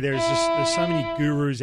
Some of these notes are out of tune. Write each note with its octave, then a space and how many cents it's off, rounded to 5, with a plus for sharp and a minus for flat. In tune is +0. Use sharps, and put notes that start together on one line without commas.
E4 +15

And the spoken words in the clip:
there's just there's so many gurus